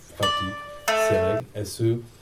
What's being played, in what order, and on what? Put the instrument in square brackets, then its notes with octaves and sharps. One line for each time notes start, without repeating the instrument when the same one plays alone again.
[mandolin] D5
A3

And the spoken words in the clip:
pratiques, ses règles, elle se